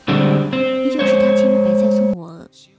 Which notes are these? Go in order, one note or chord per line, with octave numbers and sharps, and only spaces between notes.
D3 G3 G#3 C4 D4
C4
G#3 C5 C#5